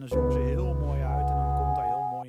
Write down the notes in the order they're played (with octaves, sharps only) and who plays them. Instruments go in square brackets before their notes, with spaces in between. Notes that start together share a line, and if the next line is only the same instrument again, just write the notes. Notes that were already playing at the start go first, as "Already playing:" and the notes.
[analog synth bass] C#2 [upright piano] B3
[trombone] G#4 [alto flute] F#5